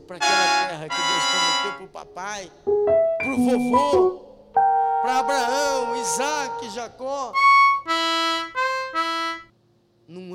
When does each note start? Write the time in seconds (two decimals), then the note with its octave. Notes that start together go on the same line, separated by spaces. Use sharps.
0.21 C#4 E4 F#4 F5 G#5
0.91 C4 C#4 F5 B5
2.67 G#4
2.87 E5
3.20 D7
3.36 B3
3.73 B5
3.93 F#4
4.57 A#4 G5
7.35 C#6
7.88 E4
8.56 C5
8.95 E4